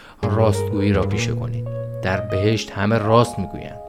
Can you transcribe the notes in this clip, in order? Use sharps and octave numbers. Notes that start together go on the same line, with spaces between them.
G2 G#4
A#4
A#4
B4
E2
G2
G#2
A#2
C#5
D#5
D#5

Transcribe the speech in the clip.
راستگویی را پیشه کنید. در بهشت همه راست می‌گویند.